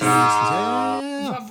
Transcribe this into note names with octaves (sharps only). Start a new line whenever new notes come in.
G#2